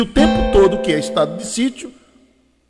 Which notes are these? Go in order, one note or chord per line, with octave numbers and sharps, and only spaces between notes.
A3 B4 C5 G5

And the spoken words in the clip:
o tempo todo o que é estado de sítio